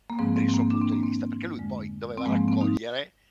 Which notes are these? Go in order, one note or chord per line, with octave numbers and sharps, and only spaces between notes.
A#3
G#2 F3 G#3 C4
C4
C4
A#3
D4
C4
F2 D#3 G#3 A#3
C4
F2 D3 G#3
C4
G#2 F3 G#3 A#3
C4
D#4